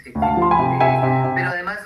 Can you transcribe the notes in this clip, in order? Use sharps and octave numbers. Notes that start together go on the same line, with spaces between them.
D2
F5 A5
F3 C6
G#5 B5
C3
C3 E5 G#5
C3
C3